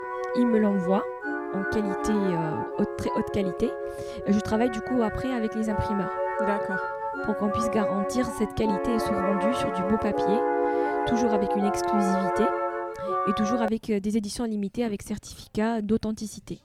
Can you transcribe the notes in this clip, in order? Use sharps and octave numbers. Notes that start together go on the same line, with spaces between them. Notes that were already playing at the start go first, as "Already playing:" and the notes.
Already playing: F#4 B4
C#6
B5
C#6
D4 F4 G#4 F#6
F#6
D6
B5
A5
G#5
A5
F4 G#4 C#5 A5
B5
F#4 C#5
F#4 A4 C#5
F#6
F6
F#6
F6
C#4 F#4 C#5 F6
D6
C#6
C#6
A5
B5
C#4 F4 A4 C#5 A5
D5
D4 F4 G#4 B4
D5
G#5
F4 A4 C#5 F#5
A5
G#5
F#6
F6
F#6
F6
F#4 C#5 D6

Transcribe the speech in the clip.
Il me l'envoie en qualité, euh, haute, très haute qualité. Et je travaille du coup après avec les imprimeurs D'accord. pour qu'on puisse garantir cette qualité et ce rendu sur du beau papier, toujours avec une exclusivité et toujours avec euh, des éditions limitées avec certificat d'authenticité.